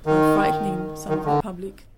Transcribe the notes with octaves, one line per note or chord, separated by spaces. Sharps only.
D#3
D#3
D3